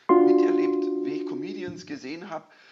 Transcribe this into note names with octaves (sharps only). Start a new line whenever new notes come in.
D4 F4 F#4 C6